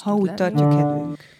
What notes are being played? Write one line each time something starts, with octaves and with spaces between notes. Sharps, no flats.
D3